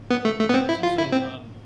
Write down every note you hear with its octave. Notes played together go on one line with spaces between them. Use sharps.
B3
A3
A3
B3
C4
E4
F4
E4
C4